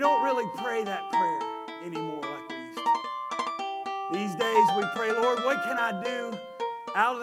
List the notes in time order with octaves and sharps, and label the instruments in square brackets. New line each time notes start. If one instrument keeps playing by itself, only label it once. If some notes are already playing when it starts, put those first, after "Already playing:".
[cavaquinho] G4 A#5
C5
G4
G4
E4 A#5
A4
E4
A4
E4 D6
E4
D5 C6
A#5
C6
D5
E4 D6
C6
D6
G4
G4
D5
D5 C6
A#5
D5 G5
F5
D5 E5
F5
D5 E5
E5
F4 F5
C5
C5
C5
A#4
D5